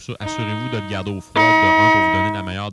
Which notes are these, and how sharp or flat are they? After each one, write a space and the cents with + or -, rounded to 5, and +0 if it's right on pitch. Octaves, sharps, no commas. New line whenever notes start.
D#4 +5
D#4 +40